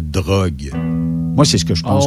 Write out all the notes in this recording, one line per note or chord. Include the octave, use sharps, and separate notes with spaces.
E2 B3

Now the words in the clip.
drogue. Moi, c'est ce que je pense